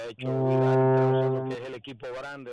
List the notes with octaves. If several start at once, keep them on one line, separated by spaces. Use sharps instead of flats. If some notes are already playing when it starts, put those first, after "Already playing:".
C3